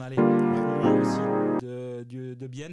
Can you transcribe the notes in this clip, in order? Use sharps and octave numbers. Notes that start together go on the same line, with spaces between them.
D3 G3 A#3 F4
A#2 G3 C4 D#4 G#4